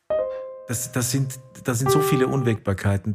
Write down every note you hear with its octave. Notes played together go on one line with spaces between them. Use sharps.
D#5
C5
G4